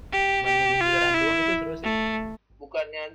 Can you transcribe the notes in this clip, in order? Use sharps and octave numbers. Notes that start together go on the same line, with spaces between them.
G4
G4
F4
E4
A3